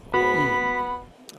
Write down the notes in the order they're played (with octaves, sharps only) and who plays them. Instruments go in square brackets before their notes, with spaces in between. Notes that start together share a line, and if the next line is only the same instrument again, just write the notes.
[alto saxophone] B3 [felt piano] F#4 [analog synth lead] B5 [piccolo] B6